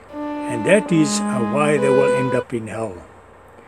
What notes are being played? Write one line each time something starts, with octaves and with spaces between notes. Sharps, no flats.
D4
G#3
B4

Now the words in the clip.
and that is uh, why they will end up in hell.